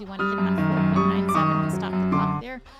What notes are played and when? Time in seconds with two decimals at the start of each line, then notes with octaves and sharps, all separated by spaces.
0.19 G3 D#6 F6
0.38 F#2
0.58 D#3
0.77 F#2
0.96 G3 C#6 D#6
1.16 F#2
1.29 D6
1.35 D#3 C#6 D#6
1.54 F#2
1.73 F#3
1.93 F#2
2.12 D3 C6 D6